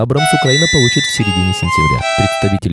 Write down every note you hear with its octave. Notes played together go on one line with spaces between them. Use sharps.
E5 F#5
A6 B6
G#4 F7
C6
E5 G5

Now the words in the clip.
«Абрамс» Украина получит в середине сентября. Представитель